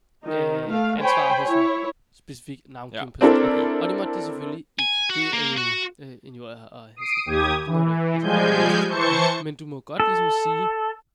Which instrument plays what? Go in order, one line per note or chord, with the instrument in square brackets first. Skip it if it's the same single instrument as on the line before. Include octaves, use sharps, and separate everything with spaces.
[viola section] D#3 D#4
A3 F5
C5 C#5 G5 G#5 B5
E4 C#5
[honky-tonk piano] C4 D4 E4 A4 A#4
[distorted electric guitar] G#5
F#4
A#3
F#4
[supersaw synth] D#6 C7 D7 D#7
D#2 G4 D#6 G#6
E3
F3 G3 G#3 G#5 G6
E3 C5 A5 C#6 C#7
[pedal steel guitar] A4